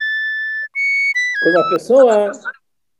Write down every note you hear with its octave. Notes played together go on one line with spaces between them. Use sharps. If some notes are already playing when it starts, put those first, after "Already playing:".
Already playing: A6
C#7
B6
G#6
E6